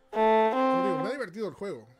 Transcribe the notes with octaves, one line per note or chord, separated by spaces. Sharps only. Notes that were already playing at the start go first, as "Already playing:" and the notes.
A3
C4